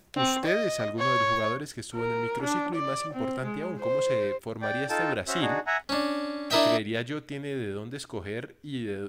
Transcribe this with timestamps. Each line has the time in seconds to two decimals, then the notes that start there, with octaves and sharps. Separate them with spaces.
0.17 C4
0.46 D#5
0.98 C#5
1.95 A#4
2.43 D4
2.75 D5
3.14 C4
3.45 G#3
3.80 C5
4.62 D5 G5
4.90 D#4 F4 A4 G5 A5
5.28 C#4 F#4 C5 E5
5.41 D4 D#4 F#4 G#4
5.67 E5 F#5 G#5 A#5
5.89 C#4 D4
6.51 D4 E4 A#4 D#5 E5 G5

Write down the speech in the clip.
ustedes alguno de los jugadores que estuvo en el microciclo? Y más importante aún, ¿cómo se formaría este Brasil? Que creería yo tiene de dónde escoger y,